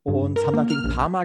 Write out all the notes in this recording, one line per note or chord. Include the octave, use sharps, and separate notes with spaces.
G2
A#4
A#3
F6
A#1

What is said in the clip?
und haben dann gegen Parma